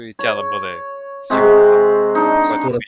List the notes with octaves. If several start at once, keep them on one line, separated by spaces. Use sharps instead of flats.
C#5
C3 G#3 C4 F#4
D4 D#4